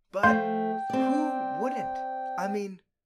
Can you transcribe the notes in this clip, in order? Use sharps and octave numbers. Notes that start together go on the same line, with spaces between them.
F3 A3 F5 G5 C6 G6
C4 D5